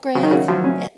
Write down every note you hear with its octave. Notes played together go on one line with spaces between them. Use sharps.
C#3 F#3
D#3
C#3 F#4
F3 F#3
C#4